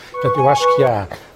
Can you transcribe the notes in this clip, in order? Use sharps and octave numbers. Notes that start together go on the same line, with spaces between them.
B4 C#6
G#5 C#6
B4 C#6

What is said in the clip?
Portanto, eu acho que há